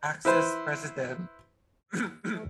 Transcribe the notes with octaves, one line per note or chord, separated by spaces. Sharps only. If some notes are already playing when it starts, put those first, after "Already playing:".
E4 B4 C5